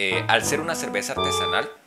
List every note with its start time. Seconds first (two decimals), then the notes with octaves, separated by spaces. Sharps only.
0.12 A2 D#4
0.42 G1 G#2 B3
1.17 F#2 G#4 A4 D6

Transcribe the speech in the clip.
al ser una cerveza artesanal,